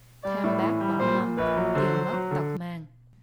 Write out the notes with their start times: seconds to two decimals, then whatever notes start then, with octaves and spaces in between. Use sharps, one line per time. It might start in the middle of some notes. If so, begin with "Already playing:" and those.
0.24 G3 D5
0.44 A2
0.62 E3
0.81 G3
0.99 A#2 C5
1.18 A#2
1.37 A#1 B4
1.57 F#3
1.75 D3 C5
1.93 F#3
2.13 F#3
2.31 D3